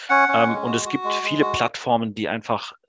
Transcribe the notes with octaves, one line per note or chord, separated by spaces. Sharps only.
C#4 F#5
C#4
G#3
F#4
F#4
G#3
G#3
F#4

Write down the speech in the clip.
Ähm, und es gibt viele Plattformen, die einfach